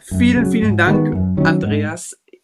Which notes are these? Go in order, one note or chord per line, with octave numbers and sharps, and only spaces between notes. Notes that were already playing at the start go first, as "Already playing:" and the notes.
F#2
C#3 F#3
G#2
D#3 G#3 B3
F#2
D#3 F#3 C#4
G#2